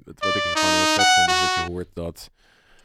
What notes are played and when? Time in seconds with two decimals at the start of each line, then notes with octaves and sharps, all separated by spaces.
0.22 D5
0.56 D#4
0.99 F#5
1.28 F#4